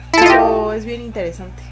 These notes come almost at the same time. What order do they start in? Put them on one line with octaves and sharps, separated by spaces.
E4 A4 F4 D#5 G4